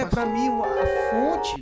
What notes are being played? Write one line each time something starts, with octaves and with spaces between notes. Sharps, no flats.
G#4 A#4 G#5 B5
G4 C5 G5 A6
C#5 F#5 G6 A#6
G#4 A#4 F#5 G#5
A#4
A#5